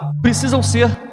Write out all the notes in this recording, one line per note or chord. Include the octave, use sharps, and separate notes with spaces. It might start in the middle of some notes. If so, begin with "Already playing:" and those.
Already playing: D3
G2
G2